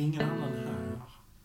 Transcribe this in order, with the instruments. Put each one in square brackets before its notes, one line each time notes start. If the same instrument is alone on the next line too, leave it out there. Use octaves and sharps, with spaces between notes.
[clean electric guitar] B2 A3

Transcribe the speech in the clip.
är ingen annan här.